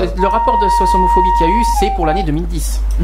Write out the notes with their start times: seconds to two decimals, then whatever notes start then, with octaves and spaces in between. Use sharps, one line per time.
0.19 A#5
1.75 G#5
1.80 G5
2.00 G5